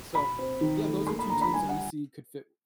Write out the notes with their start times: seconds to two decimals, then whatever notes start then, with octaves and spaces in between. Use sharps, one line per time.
0.15 B2 B5
0.39 C4
0.61 D#3
0.85 A3
1.07 A#3 C6
1.19 B5
1.30 D3 A#5
1.41 B5
1.54 G3 G#5
1.69 F#5